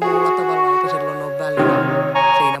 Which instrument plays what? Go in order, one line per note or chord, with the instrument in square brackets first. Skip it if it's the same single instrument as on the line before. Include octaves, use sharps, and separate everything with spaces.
[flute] F#4 [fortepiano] G#4
[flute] C#5
[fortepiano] C3 D#3
[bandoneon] G#5 A#5 C#6